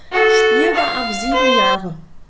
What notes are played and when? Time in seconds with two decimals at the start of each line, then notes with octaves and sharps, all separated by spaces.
0.12 F#4 A4
0.74 F5
1.33 C5